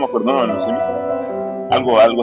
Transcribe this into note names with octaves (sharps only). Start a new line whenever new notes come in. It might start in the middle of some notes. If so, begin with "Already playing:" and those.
Already playing: B4
B3
F#3
D5
F#2 E5
F#5
F#2
E5
B3
D5
C4 E5
G3
G3
C2
C4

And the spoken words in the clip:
me acuerdo, no, en los Emmys, algo, algo